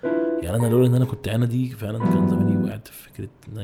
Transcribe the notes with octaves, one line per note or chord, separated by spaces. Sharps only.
D4 E4 F4 B4
G#4 A#5
G#2 E3 F#3 G3 B3 B5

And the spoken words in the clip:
يعني أنا لولا إن أنا كنت عندي فعلا كان زماني وقعت في فكرة إن أنا